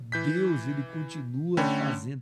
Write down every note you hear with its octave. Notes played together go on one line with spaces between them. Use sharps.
E3 G6 B6
D3 A3 C#4 C#5 G5 B5